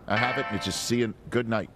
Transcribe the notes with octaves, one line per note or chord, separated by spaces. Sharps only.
G2 A3 C4 A4 D5 F#5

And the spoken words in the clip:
I have it, and it's just seeing good night.